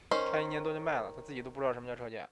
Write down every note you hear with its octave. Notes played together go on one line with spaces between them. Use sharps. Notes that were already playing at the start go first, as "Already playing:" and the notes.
D#3 C#4 C5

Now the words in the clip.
开一年多就卖了，他自己都不知道什么叫车检。